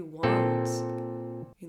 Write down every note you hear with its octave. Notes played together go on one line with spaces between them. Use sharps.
A#2 C4 A4